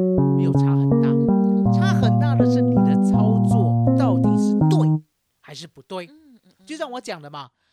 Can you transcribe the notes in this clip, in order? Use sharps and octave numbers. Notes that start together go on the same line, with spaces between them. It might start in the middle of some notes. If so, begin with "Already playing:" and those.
Already playing: F#3
C#3
C#3
A#3
G3
A#2
A#2
B3
G3
A#2
A#2
C4
G#3
D#3